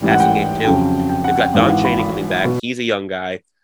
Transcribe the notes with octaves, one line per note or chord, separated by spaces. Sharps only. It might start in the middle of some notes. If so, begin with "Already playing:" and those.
Already playing: A1 G#2 E3 G3
F#5
G5
F2 C#3 F#3 G5
G5
F#5
G5
G#1 G#2 E3 F5
F#5
B5
B5
B2